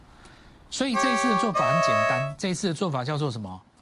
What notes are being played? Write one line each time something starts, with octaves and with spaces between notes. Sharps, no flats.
G4 C#5
C#5 D#5 E5